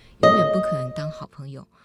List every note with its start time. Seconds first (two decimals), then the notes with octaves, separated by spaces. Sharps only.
0.23 D#5